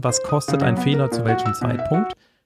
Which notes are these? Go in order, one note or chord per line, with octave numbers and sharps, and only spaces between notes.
C5
D#6
C#3
F#3
B3
A#4
A#2
F#4
E6
B2
E5
F#4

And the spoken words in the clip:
Was kostet ein Fehler zu welchem Zeitpunkt?